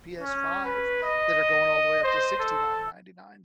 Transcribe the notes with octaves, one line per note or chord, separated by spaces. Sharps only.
C#4
B4
D#5
C5
A4